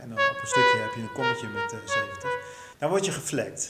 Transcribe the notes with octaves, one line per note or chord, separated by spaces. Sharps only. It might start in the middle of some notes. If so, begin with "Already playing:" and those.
C#5
B4
A#4
A#4
C#5
B4